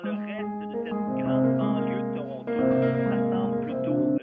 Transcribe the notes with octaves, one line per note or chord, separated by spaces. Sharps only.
G#3 G#4
G#3 G#4
A#3 A#4
G#3 G#4
C3 C4
C3 C4
A#3
G#3
A#3
A#3
C3 C4
C3 C4
A#3
A#3
G#3
A#3
G#3
A#3
C3 C4
D3 D4
C3 C4